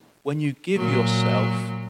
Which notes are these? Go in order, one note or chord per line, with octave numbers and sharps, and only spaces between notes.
A#2 F#3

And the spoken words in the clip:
when you give yourself